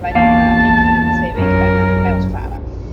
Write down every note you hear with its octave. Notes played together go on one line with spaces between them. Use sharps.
E2 A#3 F5 A5
F#2 C#4 A#4